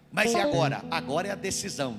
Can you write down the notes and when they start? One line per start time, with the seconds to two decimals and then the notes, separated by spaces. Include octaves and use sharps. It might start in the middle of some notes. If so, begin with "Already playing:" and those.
0.25 A#3
0.34 F4
0.44 D4
0.53 C#3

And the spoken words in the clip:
Mas e agora? Agora é a decisão.